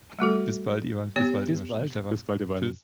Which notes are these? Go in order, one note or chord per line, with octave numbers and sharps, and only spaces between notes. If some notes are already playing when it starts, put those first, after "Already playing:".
G3 A3 F#4 A4
B3 G4 C#5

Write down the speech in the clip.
bis bald, Ivan. Bis bald, bis bald. Stefan. Bis bald, ihr beiden. Tschüss.